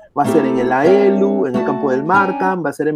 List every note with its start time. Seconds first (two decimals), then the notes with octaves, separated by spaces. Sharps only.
0.24 A3 A#3 C4 E4 G4 A4
0.84 C4 D4 A#4 C#5 E5
1.54 A3 F#4 A5
2.14 C#4 D4 G5 G#5 A#5